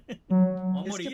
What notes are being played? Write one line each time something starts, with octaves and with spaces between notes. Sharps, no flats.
F#3